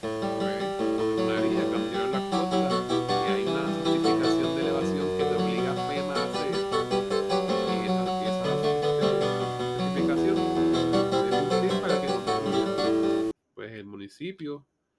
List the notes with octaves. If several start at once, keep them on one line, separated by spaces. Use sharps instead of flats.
A2
G3
G3
G3
A2
A2
F#3
A2
G2
G2
G3
G3
F#3 E4 G4
F#3 E4 G4
B2 F#4 A4
B2 E4 G4
G2 D4 F#4
G3
E3
G2
E3 E4 G4
A2 F#4 A4
E3 F#4 A4
E3
F#2
F#2
F#2
D3
F#3
B2
F#3
F#3
B2 F#4 A4
G3 G4 B4
G3 G4 B4
B2 F#4 A4
G2 G4 B4
G2 A4 C5
F#3 G4 B4
G2 A3 C4
F#3
F#3
F#3
F#3
D3 B3
D3 A3
D3 B3
G3 A3 C4
B2 B3 D4
B2
B2
F#3
E2
E2
F#3
E2
B2 C4 E4
G3 D4 F#4
G3 C4 E4
B2 B3 D4
F#3 A4 C5
G2 C5 E5
F#3 A4 C5
G2 G4 B4
A2 F#4 A4
G3
E4 G4
G3
D4 F#4
A2
G2